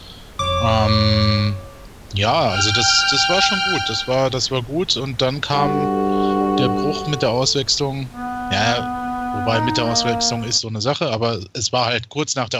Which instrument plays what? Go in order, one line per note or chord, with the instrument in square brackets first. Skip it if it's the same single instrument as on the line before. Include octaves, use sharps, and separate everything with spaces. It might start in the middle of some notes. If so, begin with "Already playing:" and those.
[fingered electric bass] F1 [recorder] C#5 [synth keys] D6
[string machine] G5 F6
[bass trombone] G2 [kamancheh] F#4 [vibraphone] A4
[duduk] B3
D#4
A#3